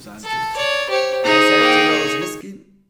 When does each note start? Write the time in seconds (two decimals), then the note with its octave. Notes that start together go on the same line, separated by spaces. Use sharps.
0.24 A4
0.55 C#5 D5
0.90 G4 C5 C#5
1.25 D#4 G#4 A#5
1.58 A#3 G5
1.91 C#5